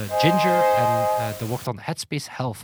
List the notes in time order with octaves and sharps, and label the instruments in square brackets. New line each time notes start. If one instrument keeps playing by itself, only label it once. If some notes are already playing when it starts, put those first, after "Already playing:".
[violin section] C5 [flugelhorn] D#5 [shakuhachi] G#5